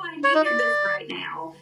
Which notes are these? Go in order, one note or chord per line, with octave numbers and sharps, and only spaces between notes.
C#5
D#4
D5